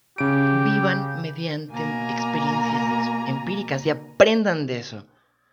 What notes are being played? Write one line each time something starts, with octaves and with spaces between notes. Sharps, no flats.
C#3 G4 D7
B2 A#3 G#5 A#5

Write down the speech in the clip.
vivan mediante experiencias ex- empíricas y aprendan de eso.